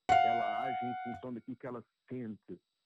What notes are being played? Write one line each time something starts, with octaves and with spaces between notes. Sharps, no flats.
F5 F#5